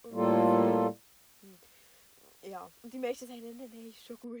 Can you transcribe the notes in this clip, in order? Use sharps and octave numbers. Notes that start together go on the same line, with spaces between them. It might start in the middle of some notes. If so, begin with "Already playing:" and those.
A2 G3 A#3 F4 A4